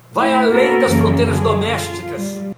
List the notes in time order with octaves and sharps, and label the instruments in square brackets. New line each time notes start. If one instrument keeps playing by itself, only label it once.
[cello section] A3 E4
A#3 B3 F#4 A4 A#4
F#2 C#3 E3 A#3 C#4
D3 G#4
F4
G3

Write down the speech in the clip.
Vai além das fronteiras domésticas,